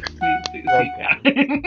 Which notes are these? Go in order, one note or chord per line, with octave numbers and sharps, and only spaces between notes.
F#5
F#5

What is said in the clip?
Sí, sí, La sí. cara.